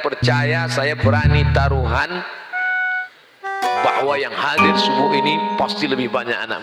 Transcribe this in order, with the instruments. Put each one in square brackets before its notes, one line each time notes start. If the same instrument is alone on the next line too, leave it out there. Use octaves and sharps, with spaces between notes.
[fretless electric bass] B2
G#2 A#3
D#2 A#2 D3
[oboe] F#5
[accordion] G4
[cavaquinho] F#4 B4 D5
[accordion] A4 F5 G5
A2 B5
[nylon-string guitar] G3 B3 G4 [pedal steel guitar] G#3 [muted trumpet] A#5 [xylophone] D6 D7 D#7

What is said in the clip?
percaya saya berani taruhan bahwa yang hadir subuh ini pasti lebih banyak anak